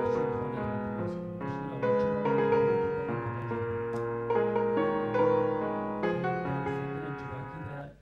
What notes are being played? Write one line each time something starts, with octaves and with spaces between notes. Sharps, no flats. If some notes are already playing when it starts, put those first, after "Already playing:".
Already playing: B2 G#3 G#4 A#4 B4
B2
G#3
F3
C#3
G#3 B4
C#3 A#4
G#4
A#4
F#3
A#2
A#3
A#2
A#4
G#3 G#4
A#4
D#3 C#5
B4
D#3 A#4
G#3
F3 G#4
F#4
C#3
G#4